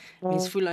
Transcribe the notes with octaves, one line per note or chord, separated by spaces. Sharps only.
F#3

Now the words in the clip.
Mense voel